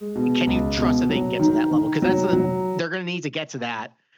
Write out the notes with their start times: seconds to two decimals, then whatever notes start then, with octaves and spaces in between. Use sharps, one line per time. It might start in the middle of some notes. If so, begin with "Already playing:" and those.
Already playing: G#3
0.15 B2
0.47 C#2
0.77 B2
1.10 F#3
1.39 D#3
1.71 D#3
2.02 F#3
2.33 F#3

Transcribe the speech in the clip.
Can you trust that they can get to that level? Because that's the they're going to need to get to that